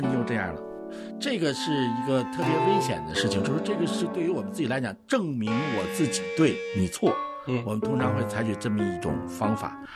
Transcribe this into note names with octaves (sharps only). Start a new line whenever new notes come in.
F#3 A3 C#4 E4 D5 F#5
C4 A5
C3 F4 A4
G2 G3 A3 C#4
C#4 A#4 F#5
D4 C#5
A3
G#2
F4
F2
C#4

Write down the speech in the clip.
你又这样了。这个是一个特别危险的事情，就是这个是对于我们自己来讲，证明我自己对你错。嗯我们通常会采取这么一种方法，